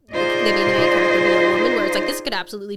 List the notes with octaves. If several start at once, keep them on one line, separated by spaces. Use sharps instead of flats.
D#4 F4 G#4 C5 D5 D#5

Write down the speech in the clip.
The- They made the main character be a woman, where it's like this could absolutely